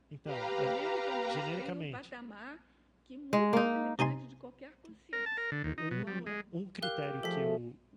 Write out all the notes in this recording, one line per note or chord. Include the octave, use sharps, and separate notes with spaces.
G4 B4 F5 A#5
G#3
A#3 D#4
C3 D#4 G#5 C6
A#4
A5
A#4
D3
D#2
D#4
B2
G3
G#3
G4 A#4 F5 F#6
F3 A3 G#4 A4 E5 B6